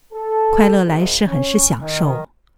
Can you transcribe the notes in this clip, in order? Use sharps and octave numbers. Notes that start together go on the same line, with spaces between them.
A4
G#1
C#4
D#3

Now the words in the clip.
快乐来时很是享受，